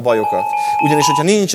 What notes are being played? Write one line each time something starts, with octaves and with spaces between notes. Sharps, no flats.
A5
G#5
A5
G#5
G#5
A5
A#5
B5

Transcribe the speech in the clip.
bajokat. Ugyanis, hogyha nincs